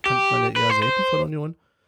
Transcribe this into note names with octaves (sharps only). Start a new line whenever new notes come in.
G4
B4
C5
C5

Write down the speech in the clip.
Kannte man ja eher selten von Union.